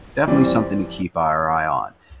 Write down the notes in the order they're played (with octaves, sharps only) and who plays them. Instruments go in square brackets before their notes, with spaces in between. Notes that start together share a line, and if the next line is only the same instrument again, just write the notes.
[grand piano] F2 E3 G3 C4 D5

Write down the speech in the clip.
Definitely something to keep our eye on.